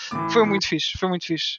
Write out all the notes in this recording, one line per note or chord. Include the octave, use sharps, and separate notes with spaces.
A2 E3 D6
A2 E3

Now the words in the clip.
Foi muito fixe, foi muito fixe.